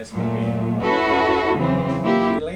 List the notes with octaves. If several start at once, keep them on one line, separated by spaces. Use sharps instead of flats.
A#2 F#3 A3
C#4 E4 F#4 A4 B4
C#3 E3 F#3 C4
A#3 E4 F4 G4